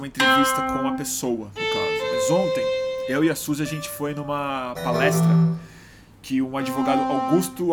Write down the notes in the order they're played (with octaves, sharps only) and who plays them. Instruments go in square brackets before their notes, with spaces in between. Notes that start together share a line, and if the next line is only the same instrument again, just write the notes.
[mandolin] C4
[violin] A4
C5
[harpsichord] D5
E2 B4 G5 A#5
A1 A3 F4 G4 D6
A1 E3 D4 G5
[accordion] C4